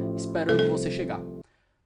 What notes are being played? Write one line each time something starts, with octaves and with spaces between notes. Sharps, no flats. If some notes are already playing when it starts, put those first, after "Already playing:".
Already playing: A1 A2 F3
C2 C3 F3 A3 C4 A4
A4